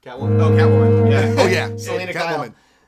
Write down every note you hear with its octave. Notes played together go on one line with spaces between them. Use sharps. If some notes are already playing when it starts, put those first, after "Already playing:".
G#2 A#3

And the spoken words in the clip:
Catwoman. Oh, Catwoman. Yeah. Oh yeah, Selina Catwoman.